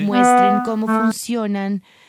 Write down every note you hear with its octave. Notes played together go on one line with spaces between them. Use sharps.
B3
A3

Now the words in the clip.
muestren cómo funcionan